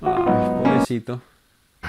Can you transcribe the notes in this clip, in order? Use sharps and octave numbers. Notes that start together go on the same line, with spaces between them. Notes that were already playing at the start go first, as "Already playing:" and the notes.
F#4
F4
G#2 F#3 B3 D#4
A#3 C#4